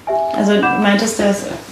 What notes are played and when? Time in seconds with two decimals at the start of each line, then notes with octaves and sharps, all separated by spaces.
0.07 G4 E5 G#5
0.63 F#5 B5 D6 G6 E7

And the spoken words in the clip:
Also du meintest das